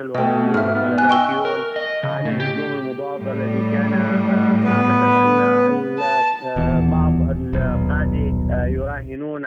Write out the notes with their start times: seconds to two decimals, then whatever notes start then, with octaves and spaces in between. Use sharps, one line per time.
0.15 B2 A3 D#5 G5
0.54 G#2 E5 F6
0.75 B3
0.98 G#5 F#6
1.10 D#5 G5 C#6 E6 G7
1.45 A#4
1.76 D#5
2.03 C#3
2.25 A2
2.40 G4
3.16 A2 G3
4.64 B3 B4
5.99 A5
6.56 D#1 E2
7.53 D#1 B1